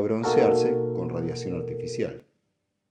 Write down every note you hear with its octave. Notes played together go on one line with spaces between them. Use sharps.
B2 A#3 D#4 F#4 A4 A#4